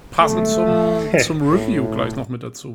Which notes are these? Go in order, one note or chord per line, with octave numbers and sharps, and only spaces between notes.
A3
A2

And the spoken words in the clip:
Passend zum, zum Review gleich noch mit dazu.